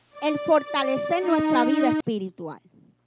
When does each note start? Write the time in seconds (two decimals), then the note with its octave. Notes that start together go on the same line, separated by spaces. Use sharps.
0.15 D5
1.21 D#4